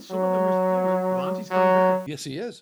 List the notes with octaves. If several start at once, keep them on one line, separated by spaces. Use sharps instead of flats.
F#3
F#3